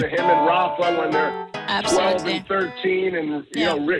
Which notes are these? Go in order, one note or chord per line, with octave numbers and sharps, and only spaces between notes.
D3 C#4 D4 E4
F4 C5 C#5 F5
F#3 G4 A4
D#3 G#3 B3
F#3 A3 B3 C#4 D#4 F#4
B3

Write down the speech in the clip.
to him and Rafa when they're 12 and 13, and you know